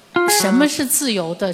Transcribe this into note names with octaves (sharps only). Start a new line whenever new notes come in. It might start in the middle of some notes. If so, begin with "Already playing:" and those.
F4
G#4
F#3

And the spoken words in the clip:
什么是自由的？